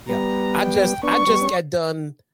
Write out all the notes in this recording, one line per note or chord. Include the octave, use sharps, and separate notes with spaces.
G3 B3 A#5
G5
B3 D4 C#6
G3 B3
C#4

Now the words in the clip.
Yeah. I just I just got done